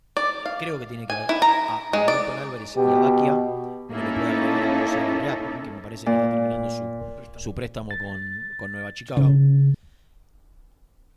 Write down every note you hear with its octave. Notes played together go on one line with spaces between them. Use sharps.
D5
F5
G#5
E4
A#5
G#3
D5
B2 G4
A#3 C#4 D#4 E4 A4
A#2
A6
C#3